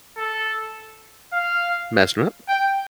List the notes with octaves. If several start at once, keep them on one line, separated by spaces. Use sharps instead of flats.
A4
F5
G5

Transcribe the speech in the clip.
Master